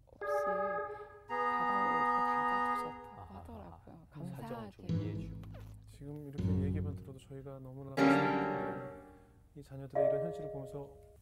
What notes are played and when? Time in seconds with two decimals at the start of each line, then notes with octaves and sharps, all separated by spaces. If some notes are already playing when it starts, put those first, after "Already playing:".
0.21 G#4 D5
1.30 B3 G#4 A#5
4.89 G#2 E3
5.15 G#1
6.38 A1 F#2
7.97 D3 F#3 G3 A#3 C#4
9.95 G#4 D5 D#5 F5